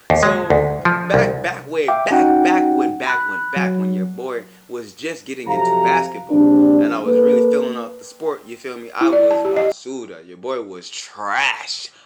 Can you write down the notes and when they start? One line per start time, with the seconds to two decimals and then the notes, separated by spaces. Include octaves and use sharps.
0.10 D#2
0.23 G#3
0.50 D2
0.85 F3
1.14 C2
1.88 E5 F5 G5 D6
2.11 C#4 D#4 F#4 F#5 G5
3.07 B5 F#6
3.56 F#3
5.47 F2 C3 F#3 A4 F5 A#5
6.31 A#1 G3 C4 D4
7.04 A#3 A4 B4
9.01 E4
9.13 D5
9.31 A5
9.45 G4
9.57 D#5